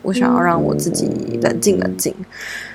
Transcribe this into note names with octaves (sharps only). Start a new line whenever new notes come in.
B3
D2
E1
A#2
F#2